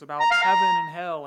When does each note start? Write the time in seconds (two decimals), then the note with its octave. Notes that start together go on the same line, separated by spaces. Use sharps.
0.20 A#5
0.31 F5
0.42 A#5